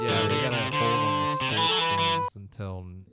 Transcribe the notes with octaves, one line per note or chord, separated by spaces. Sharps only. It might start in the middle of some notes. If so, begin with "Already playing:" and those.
Already playing: A4
E3
D3
C3
D3 C5
C3
D3
E3 B4
F#3 A4
E3 B4
E3